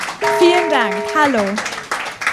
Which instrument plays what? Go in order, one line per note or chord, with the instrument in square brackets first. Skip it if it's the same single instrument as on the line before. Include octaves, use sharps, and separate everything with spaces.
[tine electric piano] G#4 E5 A#5